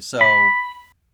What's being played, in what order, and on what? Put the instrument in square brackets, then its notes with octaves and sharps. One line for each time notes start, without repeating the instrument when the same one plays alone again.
[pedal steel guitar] B5